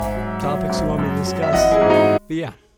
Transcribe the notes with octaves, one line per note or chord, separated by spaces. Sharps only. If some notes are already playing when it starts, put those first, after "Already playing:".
Already playing: G#2 E5 G#5
F#3
F#3
G#2
F#2
F#3
E5
E3 D#5 F#5
E4 G#4
G#2
D#4 F#4